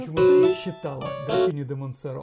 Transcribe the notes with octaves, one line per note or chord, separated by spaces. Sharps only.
F#3 F#4 B4 C5
E5 A5
C#5 D5
A3 C#4 F4 F#4